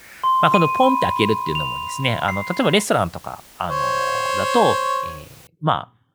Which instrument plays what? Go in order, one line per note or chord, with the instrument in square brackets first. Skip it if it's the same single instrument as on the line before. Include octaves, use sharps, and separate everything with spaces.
[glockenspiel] C6
D#7
B5
F7
C7
[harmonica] C5 C#5